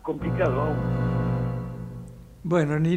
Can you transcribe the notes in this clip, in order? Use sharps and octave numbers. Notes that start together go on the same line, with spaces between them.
A#1 B2